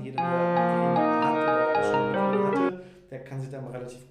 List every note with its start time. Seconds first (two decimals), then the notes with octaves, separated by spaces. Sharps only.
0.17 F3 G#5
0.56 A#3 G#5
0.96 D#4 G#5
1.22 A#5
1.35 A#4
1.48 G#5
1.75 G#2 G#5
1.94 A#5
2.14 G3 C5
2.33 G#4
2.53 C#4 A#4